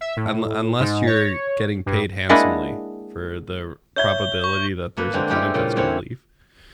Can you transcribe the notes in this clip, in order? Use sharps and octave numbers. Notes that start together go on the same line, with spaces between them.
E5
A2
G#2
C#5
G2
G#3 A#3 D4 E4 D#5 F#5
C#5 E5 G6 G#6 G7
C#6
A#3 A4 B4
D3 G#3 C4 D4 A#4 C5
G#3 A3 E4 G4 A4 A#4
A#2 C#3 G3 C#4 F4
D3 A#3 C4 C#4 E4 C#5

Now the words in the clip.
un- unless you're getting paid handsomely for the probability that there's a tenant that's going to leave.